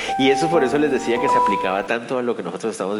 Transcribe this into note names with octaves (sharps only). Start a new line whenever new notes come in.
G5
A#3
B4
E5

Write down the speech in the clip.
Y eso por eso les decía que se aplicaba tanto a lo que nosotros estamos